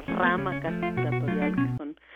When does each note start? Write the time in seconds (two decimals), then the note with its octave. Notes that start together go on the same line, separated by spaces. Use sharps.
0.08 F3 A3 C#4
0.22 B3
0.37 C#3 C#4
0.52 C#4
0.67 F3 A3
0.83 F4
0.97 B2 F#4
1.12 F#4
1.27 F#3 A3 F4
1.42 D4
1.57 B2 C#4